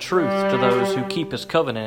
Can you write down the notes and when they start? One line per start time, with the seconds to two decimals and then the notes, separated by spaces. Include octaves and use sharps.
0.12 G3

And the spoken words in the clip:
truth to those who keep his covenant